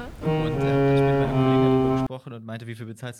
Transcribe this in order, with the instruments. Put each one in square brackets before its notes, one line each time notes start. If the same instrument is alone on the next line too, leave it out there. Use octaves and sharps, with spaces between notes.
[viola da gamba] D#3
C#3
C3